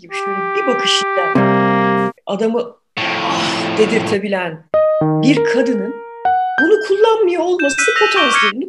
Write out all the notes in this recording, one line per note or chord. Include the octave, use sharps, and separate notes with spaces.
G4
C3 G3 A#3
F2 A2
D#5
D#3
A#4
F#5
G6
G6 E7
E6 F#6 G6 B6 D#7
E6 A#6 F7
C#6 D6 G6 A#6 D7 G7
C#6 D6 F6 G#6 C#7